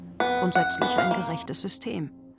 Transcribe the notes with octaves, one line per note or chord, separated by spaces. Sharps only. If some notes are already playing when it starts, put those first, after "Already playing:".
B3
F#5
B3
F5
A#3